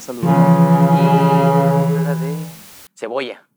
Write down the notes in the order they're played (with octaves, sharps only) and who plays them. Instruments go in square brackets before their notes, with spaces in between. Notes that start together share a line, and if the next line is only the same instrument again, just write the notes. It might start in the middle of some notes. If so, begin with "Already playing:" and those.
[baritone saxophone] C#3 [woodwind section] E3 [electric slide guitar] F3 [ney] G#4